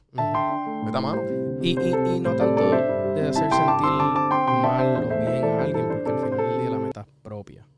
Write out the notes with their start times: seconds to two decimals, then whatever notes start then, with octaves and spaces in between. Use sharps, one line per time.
0.18 D3 E5 A5
0.34 D3 G5 C6
0.50 D4
0.66 A3
0.82 A2
0.98 E4
1.13 G3 C5
1.29 C3
1.45 D2
1.61 C3
1.77 C2 C5
1.93 C3 A4
2.09 G3
2.25 A2 C5
2.40 C3 A4 D5
2.57 D4 A4 D5
2.72 D4 C5 E5
2.89 G2
3.04 G3
3.21 C3
3.36 E4 E5 A5
3.51 C2 G5 C6
3.68 G2 A5 D6
3.83 C4 C6 E6
4.00 D3 A5 D6
4.15 C4 A5 D6
4.31 C4 G5 C6
4.47 C3 G5 C6
4.63 D4 E5 A5
4.79 C3 C5
4.94 E2 C5
5.10 A3 C5 E5
5.26 E4 C5 E5
5.42 E3 A4 D5
5.58 G2 C5
5.74 E4 A4
5.90 D4 C5
6.06 C3 A4 D5
6.21 C4 C5
6.32 C5
6.38 C4 A4
6.54 C3
6.70 C4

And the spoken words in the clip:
Ujú. Meta mano. Y, y, y no tanto de hacer sentir mal o bien a alguien, porque al final del día la meta es propia.